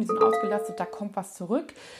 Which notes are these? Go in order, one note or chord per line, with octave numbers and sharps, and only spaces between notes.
A4
A4
F5